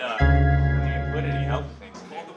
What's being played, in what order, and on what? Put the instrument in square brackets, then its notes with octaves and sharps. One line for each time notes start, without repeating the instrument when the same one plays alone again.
[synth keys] D2 C#3 F5 G#6 B6